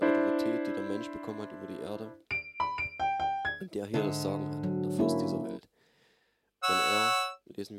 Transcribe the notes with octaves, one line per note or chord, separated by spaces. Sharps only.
D4 E4 C5
D7
B5
D7
G5
G5
G#6
G#2 D3
F#3
A#3 C#4 E4
C#5 F#5 E6